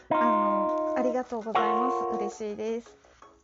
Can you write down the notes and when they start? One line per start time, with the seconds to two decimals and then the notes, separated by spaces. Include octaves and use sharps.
0.11 D#4 F4
1.55 F4 A4 A#4 C#5 F5 F#5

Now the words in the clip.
あのありがとうございます。嬉しいです。